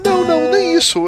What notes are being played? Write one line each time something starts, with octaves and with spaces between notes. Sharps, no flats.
B3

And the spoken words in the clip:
Não, não, nem isso.